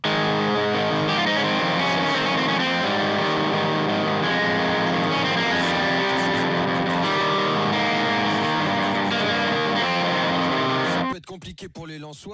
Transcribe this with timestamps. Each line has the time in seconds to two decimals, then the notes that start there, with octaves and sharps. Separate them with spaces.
0.05 D#3 G#3
0.23 G#2
0.40 G#2
0.57 G#2
0.74 D#3
0.92 G#2
1.09 G#2 G4
1.18 F4
1.27 G#2 D#4
1.36 C#4
1.44 D#3 C4
1.62 F2
1.79 C3 C#4
1.97 D#3
2.14 D#3 C4
2.25 C#4
2.31 F2
2.37 C4
2.48 F2 C#4
2.59 C4
2.66 F2
2.83 G#2 G3
3.02 D#3
3.18 D#3
3.36 G#2
3.53 D#3
3.72 G#2
3.89 D#3
4.06 G#2
4.23 F2 G#3
4.41 F2
4.59 D#3
4.77 F2
4.93 D#3
5.11 F2 C#4
5.25 F2 C4
5.37 A#3
5.45 F2
5.51 G#3
5.63 D#3 G3
5.81 F2
5.98 C3
6.15 F2
6.33 F2
6.51 F2
6.68 F2
6.86 F2
7.03 D#3 G3
7.20 D#3
7.38 D#3
7.55 G#2
7.73 D#3 A#3
7.90 G#2
8.08 G#2
8.25 D#3
8.43 D#3
8.60 G2
8.77 G2
8.95 G2
9.12 G2 A#3
9.20 G#3
9.28 G2 A#3
9.47 D#3
9.65 G2
9.76 A#3
9.82 F2 C4
10.00 D#3
10.17 F2
10.34 D#3
10.52 C3
10.69 D#3
10.86 F2